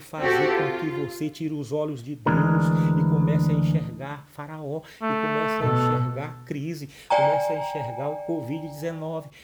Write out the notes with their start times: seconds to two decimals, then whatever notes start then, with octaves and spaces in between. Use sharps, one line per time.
0.20 C4 F#4 G4 A4
0.50 F4
2.26 D2 E3 G#3 D4 A#4
5.02 A3
5.62 B2 A4
7.10 D5 G5 G#5 A#5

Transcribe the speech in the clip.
fazer com que você tire os olhos de Deus e comece a enxergar Faraó, e comece a enxergar a crise, comece a enxergar o Covid-19